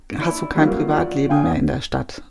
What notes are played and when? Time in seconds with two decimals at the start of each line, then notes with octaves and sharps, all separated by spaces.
0.20 D4 E4
0.55 E3 F#3 G3 A#3 C#4 F4
0.87 F4 F#4 D5
1.29 F5 G5 G#5 D#6